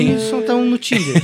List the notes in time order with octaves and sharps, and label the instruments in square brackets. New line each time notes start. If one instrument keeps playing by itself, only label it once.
[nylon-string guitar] A3